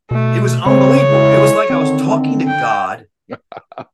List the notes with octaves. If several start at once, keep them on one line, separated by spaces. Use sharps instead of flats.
B2 A3
C#3 C4 C#5
G#3 E4
D3 D#3 C4
G5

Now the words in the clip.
It was unbelievable. It was like I was talking to God